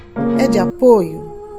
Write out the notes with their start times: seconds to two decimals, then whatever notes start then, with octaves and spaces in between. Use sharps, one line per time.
0.16 C#3 A#3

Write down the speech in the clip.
é de apoio,